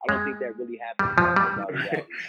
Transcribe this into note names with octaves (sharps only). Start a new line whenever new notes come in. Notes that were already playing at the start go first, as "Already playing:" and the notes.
G#3
G3
F3
G3